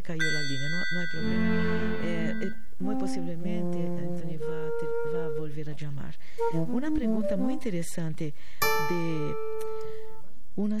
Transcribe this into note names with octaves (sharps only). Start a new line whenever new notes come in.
F#6 G6 B6
F2 F3 A3
C4
F3
A#4
A#4
E3
B3
D#4
A3
D5
C4
A4 D5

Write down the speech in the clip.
cayó la línea no, no hay problema eh, eh, muy posiblemente Anthony va, va a volver a llamar una pregunta muy interesante de una